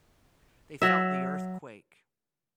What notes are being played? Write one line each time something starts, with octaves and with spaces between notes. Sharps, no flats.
F#3 E5